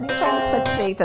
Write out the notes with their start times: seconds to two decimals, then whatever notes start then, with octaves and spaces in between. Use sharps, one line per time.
0.09 C4
0.25 G#4 E5 G#5 C6
0.66 C4